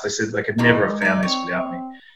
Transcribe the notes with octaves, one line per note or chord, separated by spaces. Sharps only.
D#3 G3 D#4 E4
G#3
D#4 D5
C4 C#5
C4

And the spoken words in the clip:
They said they could never have found this without me.